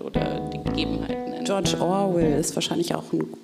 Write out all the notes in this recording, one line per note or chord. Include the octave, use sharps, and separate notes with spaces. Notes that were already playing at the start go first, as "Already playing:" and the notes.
D2 D#3 G#3 B3
A1 B3
B3
E3 B3
F#1 F#2 A#3 D4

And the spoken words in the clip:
oder die Gegebenheiten ändern. George Orwell ist wahrscheinlich auch ein